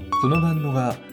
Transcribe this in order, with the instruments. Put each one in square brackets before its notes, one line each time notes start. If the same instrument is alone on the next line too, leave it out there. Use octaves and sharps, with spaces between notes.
[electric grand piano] C#6
D6
E7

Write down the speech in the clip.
そのバンドが